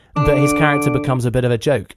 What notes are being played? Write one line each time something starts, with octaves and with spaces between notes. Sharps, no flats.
D3 D4 D6